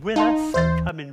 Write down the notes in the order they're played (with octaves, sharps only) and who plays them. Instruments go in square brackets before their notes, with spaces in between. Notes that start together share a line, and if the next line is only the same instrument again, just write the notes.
[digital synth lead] D#4 [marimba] F5 A5 C6
[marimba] D#2 E3 A6 [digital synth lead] C5